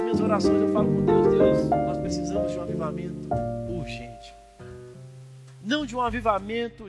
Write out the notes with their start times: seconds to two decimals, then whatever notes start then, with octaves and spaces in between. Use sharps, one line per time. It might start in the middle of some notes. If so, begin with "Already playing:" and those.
Already playing: F4 A4
0.12 G2 D#3 A3
0.44 D#4 G4
0.77 G1 G2 D#3 A#3
1.08 F4 A4
1.24 G4 A#4
1.40 D2 C3 D#3 A3 C4 C5 D#5
1.72 D5 F5
2.03 D2 D3 F3
2.35 C5 D#5
2.67 D2 D3 F3 A3
3.31 A#2 D5 F5